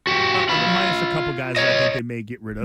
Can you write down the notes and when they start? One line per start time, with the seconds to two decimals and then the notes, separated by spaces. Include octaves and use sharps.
0.07 F#4 G4
0.49 F4 B5
1.57 C#5 D#5